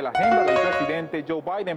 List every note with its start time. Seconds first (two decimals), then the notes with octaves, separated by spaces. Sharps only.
0.15 F#5
0.23 F5
0.31 F#4
0.48 D#5
0.56 C#5
0.73 C#5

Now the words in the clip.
la agenda del presidente Joe Biden.